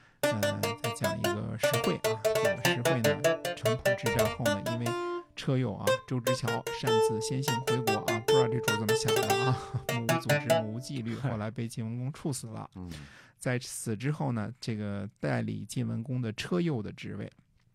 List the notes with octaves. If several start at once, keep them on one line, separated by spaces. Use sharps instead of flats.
D4
D4
A#3
A#3
E4
F4
D4
A#3
A#3
A3
A3
A3
G3
F3
E3
D3
E3
F3
A3
G3
A#3
A3
A#3
D4
E4
F4
C5
C5
A#4
A#4
A4
A#4
A4
G4
F4
A4
A#4
A4
A4
G4
F4
G4
A#3
E3
D3
E3